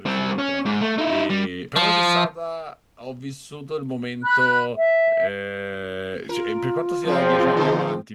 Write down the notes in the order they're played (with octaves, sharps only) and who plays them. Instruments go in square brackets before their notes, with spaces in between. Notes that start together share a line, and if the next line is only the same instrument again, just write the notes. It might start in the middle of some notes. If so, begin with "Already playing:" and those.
[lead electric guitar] G3 C4
C#4
G#2
A3
D#4 E4
G3
[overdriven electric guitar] F3
[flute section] B5 F#6
E5
[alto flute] F4 [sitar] A#4
[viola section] F3 C4 [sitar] F#3 G#3
[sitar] D3 G#3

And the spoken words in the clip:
riuscito ad entrare. E... Però c'è stata ho vissuto il momento, eh, cioè, per quanto sia dieci anni avanti